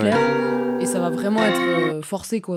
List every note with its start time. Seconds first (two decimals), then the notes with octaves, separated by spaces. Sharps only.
0.12 C#3 B3 G4 A#4
1.38 F3 C4 F4 C#6 A#6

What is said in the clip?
clair. Et ça va vraiment être euh, forcé, quoi.